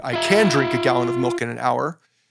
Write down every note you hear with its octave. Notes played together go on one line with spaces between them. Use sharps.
F4 E5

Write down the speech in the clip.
I can drink a gallon of milk in an hour.